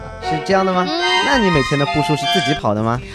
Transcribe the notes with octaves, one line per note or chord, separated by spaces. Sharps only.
F#4 A#4
F#4
A#5 B5 D#6 G6 C7
C6 D#6 A#6
F5 A5
F5 D6 G6 G#6